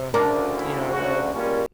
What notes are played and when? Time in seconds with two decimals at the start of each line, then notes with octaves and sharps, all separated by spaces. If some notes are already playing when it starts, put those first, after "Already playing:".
0.14 D2 C#3 D4 A#4
0.55 E4
0.88 F#4
1.33 C#2 G3 A#3 C#4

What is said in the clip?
a you know